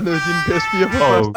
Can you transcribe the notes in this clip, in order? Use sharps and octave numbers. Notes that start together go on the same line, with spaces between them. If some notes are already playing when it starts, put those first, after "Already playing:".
G4
A4
G3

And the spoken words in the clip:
ned i din PS4 på Oh.